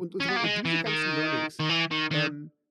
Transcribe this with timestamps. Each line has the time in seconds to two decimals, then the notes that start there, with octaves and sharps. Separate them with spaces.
0.20 C#4
0.29 B3
0.36 A#3
0.44 G#3
0.65 E3
0.86 D#3
1.60 D#3
1.69 E3
1.91 D#3
2.11 D#3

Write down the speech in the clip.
Und, und, und diese ganzen Learnings, ähm,